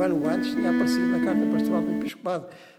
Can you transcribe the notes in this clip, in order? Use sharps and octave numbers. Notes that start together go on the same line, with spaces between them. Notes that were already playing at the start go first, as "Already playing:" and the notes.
Already playing: D4
B3
B3 E4
E4
A3 D4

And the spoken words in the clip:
ano antes tinha aparecido na Carta Pastoral do Episcopado.